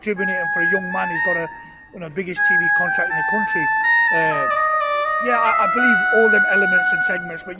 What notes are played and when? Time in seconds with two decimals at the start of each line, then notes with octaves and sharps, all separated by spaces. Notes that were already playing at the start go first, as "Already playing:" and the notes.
0.18 G#5
0.91 A5
1.16 A#5
2.37 G#5
2.62 G#5
2.86 G5
3.10 A5
3.47 A5
3.83 A#5
4.08 A5
4.32 D#5
4.50 D5
4.56 D#5
4.81 D5
5.05 D#5
5.29 D#5
5.46 F5
5.53 E5
5.78 F#5